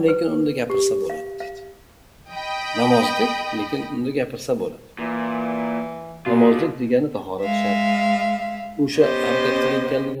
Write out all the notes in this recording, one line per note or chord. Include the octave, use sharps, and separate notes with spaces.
B4
G4
F5
F5
D#5 G5 B5
A#2 E3
B2 G#3 F4
G#3 E5 F5
B3 C#4 G4 C5 D#5